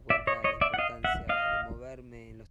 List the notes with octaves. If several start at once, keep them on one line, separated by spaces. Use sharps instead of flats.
D5 E5
C#5 D#5
C#5 D#5
D5 E5
F#5
D#5 F5
E5 F#5
D#5 F5